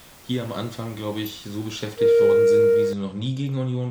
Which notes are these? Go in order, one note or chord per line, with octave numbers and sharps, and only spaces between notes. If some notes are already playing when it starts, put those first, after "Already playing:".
A#4